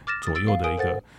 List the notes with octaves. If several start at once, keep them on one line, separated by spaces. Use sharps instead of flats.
D6 F6 A6 A#6 E7
D#6 A6
E6 A6 D7
F5
A#4 G#5 D#6 D7
A4 C5 F#5 A6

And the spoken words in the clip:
左右的一个